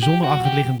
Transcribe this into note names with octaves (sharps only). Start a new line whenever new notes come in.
G4
F#4
G4